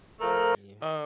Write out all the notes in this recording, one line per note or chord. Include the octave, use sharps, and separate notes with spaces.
F3 A3 A#4